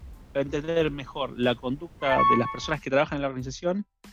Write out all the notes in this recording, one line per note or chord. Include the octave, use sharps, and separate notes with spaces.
C6
A5
C#6